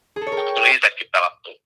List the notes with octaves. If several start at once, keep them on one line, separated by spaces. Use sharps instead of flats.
G#4
A4
C#5
A#4
G5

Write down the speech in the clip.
koska tuli itsekin pelattu